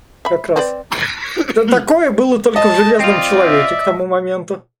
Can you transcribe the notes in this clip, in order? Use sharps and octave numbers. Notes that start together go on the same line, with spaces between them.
E5 B5
C4 B4 D5
D#5 A5
C4 F4 D5
E5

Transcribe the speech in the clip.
как раз. Это такое было только в Железном Человеке к тому моменту.